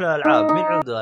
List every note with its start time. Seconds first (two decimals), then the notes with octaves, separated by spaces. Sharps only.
0.25 D#4
0.49 D#4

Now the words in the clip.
للالعاب مين عنده